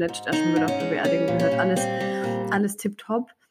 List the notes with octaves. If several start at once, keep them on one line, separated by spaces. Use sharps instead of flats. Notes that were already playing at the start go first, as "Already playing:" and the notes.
G#2
D#3 D#4
G#2
C#4
G#3
G3 C#4
A#2
C#4
A#2
G3 C4
G3
A#2